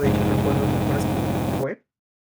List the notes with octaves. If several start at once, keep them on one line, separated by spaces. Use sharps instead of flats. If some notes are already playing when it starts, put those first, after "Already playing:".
F1 G#2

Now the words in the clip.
De hecho, creo que fueron los mejores que me fue.